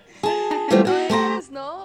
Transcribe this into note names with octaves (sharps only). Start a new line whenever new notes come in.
G#4 A5
E3 G3 A3 B3 C4 F4
E4 F#4
A3 G4 C5 A#5